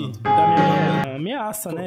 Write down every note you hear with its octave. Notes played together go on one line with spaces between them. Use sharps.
G#2 G#4
D#3 F#3 C#4